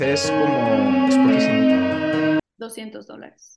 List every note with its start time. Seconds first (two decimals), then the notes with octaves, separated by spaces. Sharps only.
0.02 F#2 C#4
0.24 D#3
0.44 D#3
0.65 C4
0.86 C4
1.07 C4
1.28 A3 D#4
1.49 C4
1.70 F#2
1.92 D#3
2.13 D#3